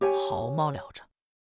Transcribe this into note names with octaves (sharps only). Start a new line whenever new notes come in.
G4 C#5 G5 G#5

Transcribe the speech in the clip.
毫毛了着，